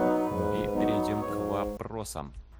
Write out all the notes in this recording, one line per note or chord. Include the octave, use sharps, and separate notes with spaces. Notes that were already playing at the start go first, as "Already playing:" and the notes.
Already playing: F#3 B3 D#4 B4
G#2
F#3 B3 D#4
G#2 C#5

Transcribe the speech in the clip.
да, И перейдем к вопросам.